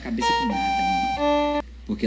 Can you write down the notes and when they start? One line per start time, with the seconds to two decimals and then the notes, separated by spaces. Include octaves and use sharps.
0.21 A#4
0.52 G5
1.19 D4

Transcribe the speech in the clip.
a cabeça com nada, meu amado porque